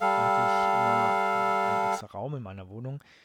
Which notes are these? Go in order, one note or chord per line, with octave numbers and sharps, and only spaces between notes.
G3 A4 F5